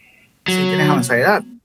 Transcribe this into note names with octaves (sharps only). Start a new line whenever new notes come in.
F#3